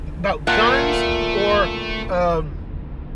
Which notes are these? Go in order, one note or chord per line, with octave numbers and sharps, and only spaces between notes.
A#2 A3 F5 F#5 A5